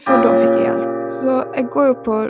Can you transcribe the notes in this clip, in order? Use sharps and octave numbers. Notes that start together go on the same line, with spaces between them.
A#2 C#3 G4